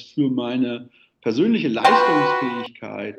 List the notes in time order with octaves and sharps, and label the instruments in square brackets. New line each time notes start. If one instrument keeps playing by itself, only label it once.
[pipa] F4 C6 [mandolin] F#4 [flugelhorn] B4 [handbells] G5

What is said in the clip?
für meine persönliche Leistungsfähigkeit